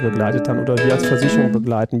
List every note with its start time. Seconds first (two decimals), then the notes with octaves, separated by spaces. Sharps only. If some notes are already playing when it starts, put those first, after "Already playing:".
Already playing: D3
0.10 G#3
0.32 D4
0.55 B3
0.77 E3 G#4
0.90 F3
0.99 E3 B3
1.22 E3 G#3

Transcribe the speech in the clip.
begleitet dann oder wir als Versicherung begleiten.